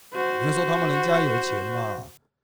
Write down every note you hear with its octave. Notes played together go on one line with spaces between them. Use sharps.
F#4 C5